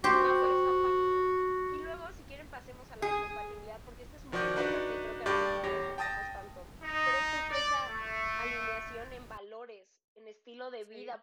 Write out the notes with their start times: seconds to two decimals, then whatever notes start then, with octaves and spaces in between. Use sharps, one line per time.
0.04 F#4 G4 C5
3.02 G#4
4.32 D#3 F3 F#4 D5 D6 G6
4.56 D4 D#4 F#4 B4 D5
5.26 G2 G4 D5 D6 G6 A6
5.64 E2 G4 C#5 A#6
5.98 G5 A5 D#6 A6 A#6
6.84 D#4
7.51 D5
7.86 A3